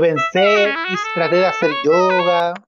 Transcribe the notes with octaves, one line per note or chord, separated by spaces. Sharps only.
E5
F#5
E5
F#4
C#4
E4
F#4
G#4
A4
A4
B4
C#5
E5
D#5
B4
C#5